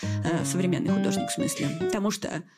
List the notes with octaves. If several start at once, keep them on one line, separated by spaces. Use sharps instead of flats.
G#2
E3
C#3
G3
F5
C#5
E5
F#4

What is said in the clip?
э, современный художник в смысле. Потому что,